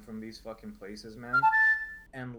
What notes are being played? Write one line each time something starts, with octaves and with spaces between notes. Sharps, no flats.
F6
A5
A6